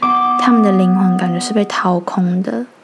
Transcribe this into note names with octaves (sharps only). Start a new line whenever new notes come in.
B3 D6